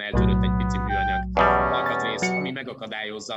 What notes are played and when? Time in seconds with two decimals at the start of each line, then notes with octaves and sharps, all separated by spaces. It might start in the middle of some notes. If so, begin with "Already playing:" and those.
0.13 B1 A2 F#3 B3
0.89 G5
1.37 E2 B2 G3 C#4
1.86 A6
2.22 F#3 F#4 C#7